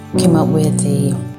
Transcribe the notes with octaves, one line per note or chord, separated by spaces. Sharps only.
G2 B2 F#3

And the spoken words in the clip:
came up with a,